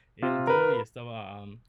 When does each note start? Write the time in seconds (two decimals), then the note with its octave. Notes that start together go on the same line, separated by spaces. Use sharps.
0.22 C3 F4
0.47 A#4 B4